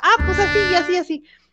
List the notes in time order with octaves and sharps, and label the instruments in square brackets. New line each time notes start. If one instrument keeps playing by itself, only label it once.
[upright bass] F#1 D#2 [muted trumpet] D4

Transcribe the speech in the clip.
Ah, pues así así, así.